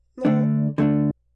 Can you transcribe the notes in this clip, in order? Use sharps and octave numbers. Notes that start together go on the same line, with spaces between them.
D3 A3 D4
D3 A3 D4